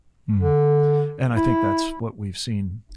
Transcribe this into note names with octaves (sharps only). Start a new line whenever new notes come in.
D3
E4